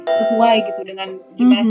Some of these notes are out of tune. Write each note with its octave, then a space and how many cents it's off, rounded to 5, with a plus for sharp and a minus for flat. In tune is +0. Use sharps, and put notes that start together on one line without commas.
B4 +0 E5 +0 G5 +0